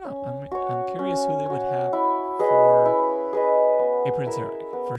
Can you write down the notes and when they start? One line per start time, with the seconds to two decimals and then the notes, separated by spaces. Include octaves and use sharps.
0.05 C#4
0.51 F#4 C#5
0.99 C#4
1.46 F#4 C#5
1.93 E4
2.39 G#4 B4 D#5
2.86 E4
3.33 G#4 B4 D#5
3.79 B3
4.26 E4 A#4 E5
4.73 B3